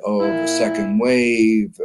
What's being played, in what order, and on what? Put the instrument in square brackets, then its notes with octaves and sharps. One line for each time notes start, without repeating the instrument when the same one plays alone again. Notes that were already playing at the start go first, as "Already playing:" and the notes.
[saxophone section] A#2 E4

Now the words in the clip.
of a second wave,